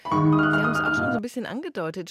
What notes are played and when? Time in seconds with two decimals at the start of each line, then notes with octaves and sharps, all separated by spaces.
0.05 B5
0.11 D#2 D#3 G#3 C#6
0.32 D#6
0.39 F6
0.43 F#6
0.53 F6
0.64 D#6
0.75 F6
0.86 F6
0.97 B2 A#3